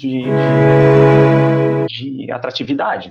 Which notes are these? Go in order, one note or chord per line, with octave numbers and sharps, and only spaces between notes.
C#3 G#3 E4 B4